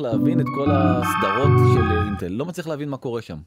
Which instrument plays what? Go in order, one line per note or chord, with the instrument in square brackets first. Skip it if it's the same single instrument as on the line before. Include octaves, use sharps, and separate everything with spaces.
[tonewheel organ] C3 B3 D4
C#6
G2 F3 D4 D#4 F#5 D#6
A5 C#6 D#6 E6 G6
G2 B2 D3 F#4 C#6
F2 G5 D#6 G#6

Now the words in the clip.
להבין את כל הסדרות של אינטל, לא מצליח להבין מה קורה שם.